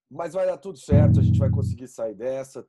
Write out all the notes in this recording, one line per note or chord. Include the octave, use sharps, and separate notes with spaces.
F#2 A#2 D#3